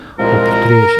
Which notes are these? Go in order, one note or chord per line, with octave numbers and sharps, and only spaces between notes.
C2 A#2 F3 G#3 A#4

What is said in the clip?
ou por três.